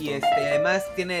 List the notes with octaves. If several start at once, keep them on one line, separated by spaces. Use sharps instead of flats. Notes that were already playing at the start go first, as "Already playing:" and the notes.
F5
E5
D5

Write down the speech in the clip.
y este, además tiene